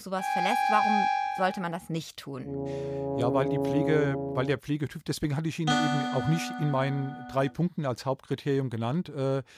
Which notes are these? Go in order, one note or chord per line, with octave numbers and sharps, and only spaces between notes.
G5 G#5
E2 C#3
B3 D4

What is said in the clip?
sowas verlässt. Warum sollte man das nicht tun? Ja, weil die Pflege, weil der Pflegetyp, deswegen hatte ich ihn eben auch nicht in meinen drei Punkten als Hauptkriterium genannt äh,